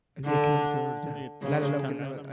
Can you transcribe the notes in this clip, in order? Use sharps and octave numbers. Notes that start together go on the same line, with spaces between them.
D3
C#3